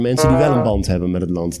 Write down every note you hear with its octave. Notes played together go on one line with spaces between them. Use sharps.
D#3
E3
F#3
D#3